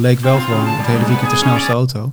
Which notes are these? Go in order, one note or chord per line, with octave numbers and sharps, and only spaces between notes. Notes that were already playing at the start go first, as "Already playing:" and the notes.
C4
F4
C#3
A5
G3
G#2
B3
G#4
C#4
D5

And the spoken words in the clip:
leek wel gewoon het hele weekend de snelste auto.